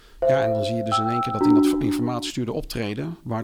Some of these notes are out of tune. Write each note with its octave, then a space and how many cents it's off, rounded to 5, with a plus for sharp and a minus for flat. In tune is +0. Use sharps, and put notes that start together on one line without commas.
C5 +0 E5 +35
G5 +0 E6 +0
D4 +0 F#4 +0 A#5 -15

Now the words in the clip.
Ja, en dan zie je dus in één keer dat in dat informatiestuurde optreden, waar